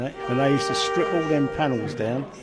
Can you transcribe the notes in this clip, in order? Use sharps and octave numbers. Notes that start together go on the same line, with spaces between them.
G4 A#4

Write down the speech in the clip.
that. And they used to strip all them panels down